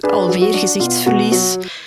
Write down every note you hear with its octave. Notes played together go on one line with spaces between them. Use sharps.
D4 G#4 B4
F#3
F#4
D4
B2 F4
B2 F#4
F#3 F#4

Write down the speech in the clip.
alweer gezichtsverlies,